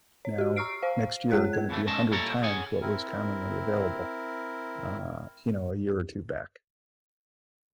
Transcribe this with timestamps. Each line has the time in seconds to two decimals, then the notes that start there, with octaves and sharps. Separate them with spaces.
0.25 C#5
0.38 F#4 G4
0.56 A#5 C#6 E6 F6 C7 D7
0.82 C5 F5
1.31 G#3 G#4 C#5 F#6
1.53 G#3 G#6
1.69 F2 B2 E3 A3
1.87 D#3 G#3 C#4 D#5 A5
2.12 A#2 G3 E4 A4 C#5 A#5
2.43 G#4 C#5 F#5 G#5
2.81 C4 E4 A#4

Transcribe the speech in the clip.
now next year going to be a hundred times what was commonly available, uh, you know, a year or two back.